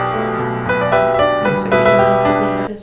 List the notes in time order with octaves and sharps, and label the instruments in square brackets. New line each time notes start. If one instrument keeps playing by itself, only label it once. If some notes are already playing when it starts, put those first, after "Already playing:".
Already playing: [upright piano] B1 B2 G4 [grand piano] D5
[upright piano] A3
B2
[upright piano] B1 [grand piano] B4
[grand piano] D5
[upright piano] G4 [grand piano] B4 E5
[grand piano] E5
[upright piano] D4 [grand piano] D5
[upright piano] G3 [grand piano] B4
[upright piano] B2 [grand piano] B4 E5
[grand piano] B4 E5
[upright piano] G4
D4